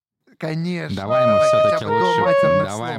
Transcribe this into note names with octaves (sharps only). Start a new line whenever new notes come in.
D#5
A#4
C#5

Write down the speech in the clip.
Конечно. Давай, давай мы все-таки лучше, давай слов.